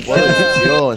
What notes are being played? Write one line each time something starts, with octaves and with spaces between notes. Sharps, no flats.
C5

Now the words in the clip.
poder de decisión,